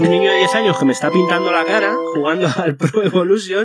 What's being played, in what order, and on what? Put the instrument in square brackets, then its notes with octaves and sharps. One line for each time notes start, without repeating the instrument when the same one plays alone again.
[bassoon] C4 [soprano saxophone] A4
[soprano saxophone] B5
[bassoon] E3 [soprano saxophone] C6
[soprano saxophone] D#5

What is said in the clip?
Un niño de 10 años que me está pintando la cara jugando al Pro Evolution,